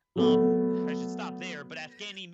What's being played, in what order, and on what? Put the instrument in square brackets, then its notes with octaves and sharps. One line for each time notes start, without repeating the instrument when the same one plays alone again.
[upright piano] F#3 A3 B3